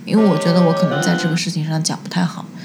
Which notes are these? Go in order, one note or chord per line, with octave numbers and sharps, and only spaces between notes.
C3 G#3 G4 C#5
G2 F3 C4 F4 F#5